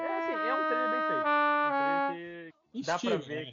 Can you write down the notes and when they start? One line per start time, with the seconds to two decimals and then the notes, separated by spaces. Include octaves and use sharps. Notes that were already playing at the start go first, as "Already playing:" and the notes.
Already playing: E4
0.33 D#4
1.24 D4
1.70 C#4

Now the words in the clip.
É assim, é um trailer bem feito. É um trailer que Instiga, dá pra ver né?